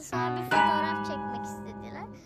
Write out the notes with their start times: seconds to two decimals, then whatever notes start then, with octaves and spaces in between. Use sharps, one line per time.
0.12 B2
0.51 G#2 G3 G#5 F#6